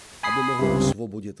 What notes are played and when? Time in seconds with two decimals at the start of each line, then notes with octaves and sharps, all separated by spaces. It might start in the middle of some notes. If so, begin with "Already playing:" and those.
0.23 G#5 B5 D#6 C7
0.59 C#2 G2 C3